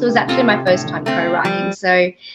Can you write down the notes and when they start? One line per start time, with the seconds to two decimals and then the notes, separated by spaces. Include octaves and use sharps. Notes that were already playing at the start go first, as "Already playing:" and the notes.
Already playing: D3
0.09 C3
0.28 C3 A3 C4 F4 A4
0.48 C3
0.67 A2 D3
0.75 C3
0.85 D3
1.06 A3 C4
1.44 F3 G3